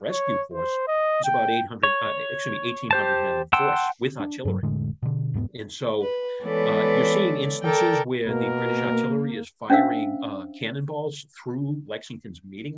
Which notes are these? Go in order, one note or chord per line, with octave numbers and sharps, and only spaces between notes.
C#5
C5
D#5
G5
C#5
G4 C5 A5
F#5 G5 A5 C6 E6
D4
G2 F#3
F1 A2 D3 G#3
B2 D3
E1 G#2 F3 B3
B4
E3 G#3 B3 A4 C#5 D5
A4 A#4 D5 G5
B2 A#3 A#4
C#4 D4 C5 E5 F5 E6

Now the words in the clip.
rescue force is about 800, uh, excuse me, 1,800 men in force with artillery. And so uh, you're seeing instances where the British artillery is firing uh, cannonballs through Lexington's meeting